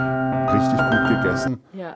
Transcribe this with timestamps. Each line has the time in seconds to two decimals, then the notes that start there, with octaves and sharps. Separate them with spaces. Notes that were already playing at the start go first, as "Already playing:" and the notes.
Already playing: C3 F6
0.32 C3
0.48 D#6
0.79 C3 F6
0.92 G6
1.05 F6
1.24 C3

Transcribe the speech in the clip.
richtig gut gegessen, ja.